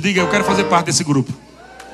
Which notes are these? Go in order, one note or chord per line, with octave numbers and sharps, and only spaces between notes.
G1 A4 C5
D#5
G2 D#3 A#4 D5